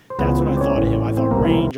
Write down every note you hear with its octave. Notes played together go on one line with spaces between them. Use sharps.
C5
C#2 C#3 E3 B3 B4
C4 C5
D5
C#4 C#5
A1 A2 E3
C4 C5
C2 B2 A#3 A#4
E3 E4